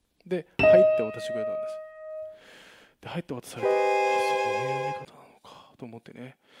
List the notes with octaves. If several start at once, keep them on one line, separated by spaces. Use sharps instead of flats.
D#5 E7
G4 B4 C5 D#5 G#5